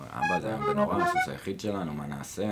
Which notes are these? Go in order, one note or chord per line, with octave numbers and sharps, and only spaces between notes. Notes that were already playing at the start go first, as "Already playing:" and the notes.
G#5
A2
G#4
G#3
F2
F4
F#5